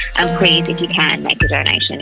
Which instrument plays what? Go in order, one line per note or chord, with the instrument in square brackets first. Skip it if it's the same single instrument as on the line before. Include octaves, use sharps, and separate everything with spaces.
[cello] E3 F3 [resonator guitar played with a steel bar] A#3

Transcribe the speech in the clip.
And please, if you can, make a donation.